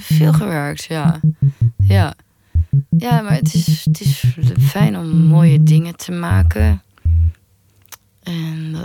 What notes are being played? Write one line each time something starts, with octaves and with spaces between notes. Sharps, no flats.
D#3
E3
D#3
C#3
A#2
G2
E2
C#3
E3
D#3
D#3
D#3
E3
D#3
D#3
C#3
B2
B2
B2
C#3
D#3
E3
D#3
E3
C#3
D#3
G2
E2
E2
E2